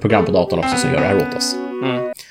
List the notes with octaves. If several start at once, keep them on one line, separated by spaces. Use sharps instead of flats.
A3 G#4
G#4
G4
C4 C5
B3
G4
B3 C#4
C#4
C#4
F#4
F#4
D#5